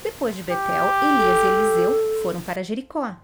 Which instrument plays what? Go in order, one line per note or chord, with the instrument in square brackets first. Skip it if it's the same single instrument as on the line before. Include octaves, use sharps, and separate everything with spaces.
[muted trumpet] G4
[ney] A4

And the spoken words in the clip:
Depois de Betel, Elias e Eliseu foram para Jericó.